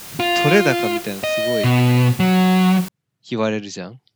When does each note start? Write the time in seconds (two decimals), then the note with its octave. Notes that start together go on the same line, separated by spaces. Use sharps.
0.20 F4
1.24 D#5
1.64 B2
2.20 F#3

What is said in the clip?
取れ高みたいなすごい言われるじゃん？